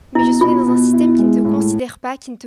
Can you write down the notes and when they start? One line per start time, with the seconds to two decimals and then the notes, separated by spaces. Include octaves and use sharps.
0.15 B2 E4
0.41 B2 F4
0.67 B2
0.93 E4
1.18 G#3
1.45 A2